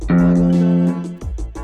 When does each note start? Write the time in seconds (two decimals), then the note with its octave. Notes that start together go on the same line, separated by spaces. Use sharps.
0.10 F2